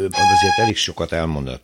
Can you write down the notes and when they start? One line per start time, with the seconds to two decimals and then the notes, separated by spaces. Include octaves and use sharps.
0.16 G#5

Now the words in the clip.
azért elég sokat elmondanak.